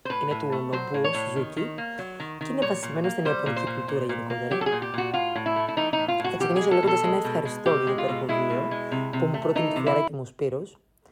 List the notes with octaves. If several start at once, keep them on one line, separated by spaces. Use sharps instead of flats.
C5
A2 B4
A2
A3
F#3 C5
A2
C#5
A2
D#3
D#3
A#3
F#3
D#3
D#3
A#2 C#5
A#2
A#3
G3 C5
A#2
C5
A#2
A#2
A#2
A#3
F#3 G4
A4
G#4
A#2
G4
A#2 F#4
A2 F4
A2
E4
A3
E4
E3 D#4
D#4
A2
F4
A2 F#4
B2 G4
G#4
G#3
A4
B2 A4
G#3
B2
G#3
B2 G4
G#3
F4
B2
G#3 E4
B2
G#3
C3
C3
A3
E3 D#4
C3
E4